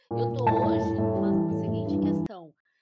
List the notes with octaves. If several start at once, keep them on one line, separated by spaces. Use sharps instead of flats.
A#2
A#2
A2 A5
A2
A2
A2
G3
E3
A2
A2
G2
E3